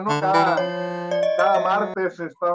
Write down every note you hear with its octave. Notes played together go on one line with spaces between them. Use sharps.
D3
D#3
E3
E3
F3 C#5
D5
D#5
D#5
F#3 E5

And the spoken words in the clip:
¿no? Cada, cada martes